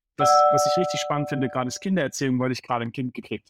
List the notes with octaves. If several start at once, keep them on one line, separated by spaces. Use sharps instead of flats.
D5 F#5 E6